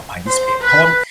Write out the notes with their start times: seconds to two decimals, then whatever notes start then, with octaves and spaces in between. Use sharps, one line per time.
0.27 C5
0.62 B4